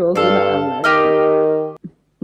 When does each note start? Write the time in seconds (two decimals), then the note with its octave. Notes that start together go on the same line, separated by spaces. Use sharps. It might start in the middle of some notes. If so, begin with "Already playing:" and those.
0.15 G2 A4 F5
0.84 D#3 G4 D#5 F6